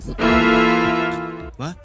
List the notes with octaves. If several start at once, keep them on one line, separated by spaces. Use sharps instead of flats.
E3 A#3 F4 A4 E5